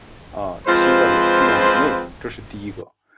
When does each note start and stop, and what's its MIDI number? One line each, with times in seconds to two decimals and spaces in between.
0.67 2.05 53
0.67 2.05 56
0.67 2.05 60
0.67 2.05 65
0.67 2.05 71
0.67 2.05 72